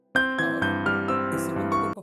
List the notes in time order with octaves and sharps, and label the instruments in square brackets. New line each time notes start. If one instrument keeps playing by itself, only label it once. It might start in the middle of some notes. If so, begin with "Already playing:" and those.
[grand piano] C4 G6
E3 G#6
G2 G6
G3 F6
C4 E6
E3
G2
C#6